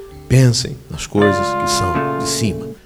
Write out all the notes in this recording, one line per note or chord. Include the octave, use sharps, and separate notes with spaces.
C#2 F4 D5
A#2 C#3 A3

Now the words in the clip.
Pensem nas coisas que são de cima.